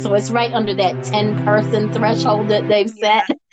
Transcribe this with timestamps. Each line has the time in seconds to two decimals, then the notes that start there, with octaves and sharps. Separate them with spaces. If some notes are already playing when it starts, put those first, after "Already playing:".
Already playing: C3
0.49 C3
0.83 B2
1.17 C3 E3
1.85 C3 E3